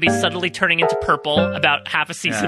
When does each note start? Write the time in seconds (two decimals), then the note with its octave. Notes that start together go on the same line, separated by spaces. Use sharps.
0.06 G#2 A#3 G4 D5 F5 G#6
0.82 G#4 A#4 C5 E5 F#5 A5
1.36 G2 G3 C5 D5 F6 E7